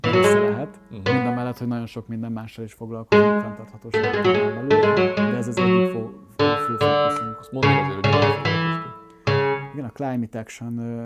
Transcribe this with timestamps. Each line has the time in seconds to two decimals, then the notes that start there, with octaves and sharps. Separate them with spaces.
0.04 E3
0.13 F#3
0.24 G#3
1.06 B3
3.12 G#3
3.94 A3
4.03 B3
4.13 G#3
4.24 F#3
4.34 G#3
4.70 A3
4.83 G#3
4.97 F#3
5.17 G#3
5.57 F#3
6.39 D3
6.81 D3
7.63 C#3
8.04 C#3
8.13 D3
8.22 C#3
8.45 E3
9.27 C#3